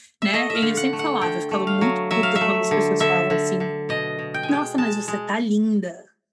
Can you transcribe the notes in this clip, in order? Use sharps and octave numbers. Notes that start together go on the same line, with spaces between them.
E5
A3 D#5
E5
F5
D3
F#5
A3
F#5
D3 G5
A3
F5
F#3
F#3 E5
F5
E5
A3
D3
D3 E5
D3
D3
B2 D#5
B2
G5
G#5
G#3 G5
G#3 A5
G#3